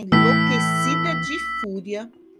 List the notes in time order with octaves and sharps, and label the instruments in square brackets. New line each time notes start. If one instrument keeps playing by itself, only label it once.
[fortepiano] A2 [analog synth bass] E3 [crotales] E6 B6